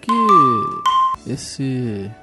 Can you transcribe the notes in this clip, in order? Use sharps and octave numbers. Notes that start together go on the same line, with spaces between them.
C6
D6
C6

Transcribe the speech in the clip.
que esse,